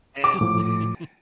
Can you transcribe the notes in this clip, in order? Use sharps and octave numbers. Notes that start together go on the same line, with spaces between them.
D6
A2 F3